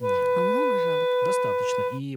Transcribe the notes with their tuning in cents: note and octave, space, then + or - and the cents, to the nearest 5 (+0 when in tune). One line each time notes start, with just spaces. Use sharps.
B4 +15